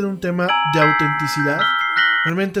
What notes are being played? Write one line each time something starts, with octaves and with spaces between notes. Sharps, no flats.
G#5 A#5 E6 G#6 D7 F#7
E6 G6 G#6 B6 C7
G6
E6 F6 B6 G7
C7
F6 F#6 A#6 B6 F#7 G7